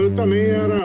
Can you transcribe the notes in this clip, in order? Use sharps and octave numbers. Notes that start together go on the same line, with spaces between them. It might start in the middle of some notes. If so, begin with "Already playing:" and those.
Already playing: G2
G2
G#2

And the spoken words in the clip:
eu também era